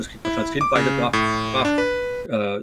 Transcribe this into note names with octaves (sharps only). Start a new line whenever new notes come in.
E4
D6
C#3
A2
D4
B4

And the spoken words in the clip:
das kriegt man schon als Kind beigebracht, äh,